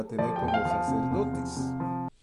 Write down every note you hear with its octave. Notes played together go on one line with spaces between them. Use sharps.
F3 D5
G5
E2
G5
F5
F3
F5
C3
E2
F3
C3
F3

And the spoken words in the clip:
a tener como sacerdotes.